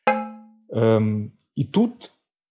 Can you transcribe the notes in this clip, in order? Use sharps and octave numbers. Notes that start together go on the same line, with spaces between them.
A3 C5 G#5 E6 C7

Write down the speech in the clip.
Эм, и тут